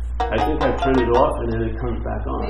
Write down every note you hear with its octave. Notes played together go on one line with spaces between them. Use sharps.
E3 A#3 F#5
D#4 G#4 F#5
G#3 B3 C4
F3 F5
A#3 D#4
G#3 D5 A#5